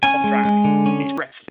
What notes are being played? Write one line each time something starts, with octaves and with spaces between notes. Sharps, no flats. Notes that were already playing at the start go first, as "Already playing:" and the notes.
C#4 G#5
G#3
G#3
D3
C#4